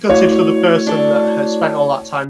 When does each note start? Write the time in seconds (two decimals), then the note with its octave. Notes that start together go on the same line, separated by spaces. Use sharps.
0.10 A3 E4 F#4 C#5
0.87 D4 A4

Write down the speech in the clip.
gutted for the person that had spent all that time